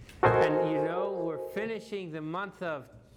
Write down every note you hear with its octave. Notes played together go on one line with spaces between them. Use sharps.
F#4 A4 A#4 C5 D#5 G#5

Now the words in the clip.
And you know, we're finishing the month of